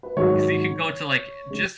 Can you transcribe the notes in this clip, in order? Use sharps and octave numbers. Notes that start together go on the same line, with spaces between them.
B4
G#2 D#3 F#3 C#5
C#3 G#3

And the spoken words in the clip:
cause you can go to like just